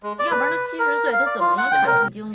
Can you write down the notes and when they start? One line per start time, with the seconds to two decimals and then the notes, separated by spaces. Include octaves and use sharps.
0.03 G#3
0.19 D5
0.31 B4
0.79 A#4
1.13 F5
1.26 D5
1.40 F4
1.58 F#5
1.71 G5
1.87 A#4